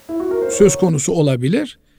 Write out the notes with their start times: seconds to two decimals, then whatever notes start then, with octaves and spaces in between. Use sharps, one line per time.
0.09 E4
0.20 F#4
0.31 A#4
0.42 C5
0.53 C#5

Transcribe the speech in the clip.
söz konusu olabilir